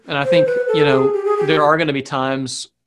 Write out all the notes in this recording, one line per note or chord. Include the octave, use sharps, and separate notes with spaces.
C5
B4
A4
G#4
G4
G#4
G4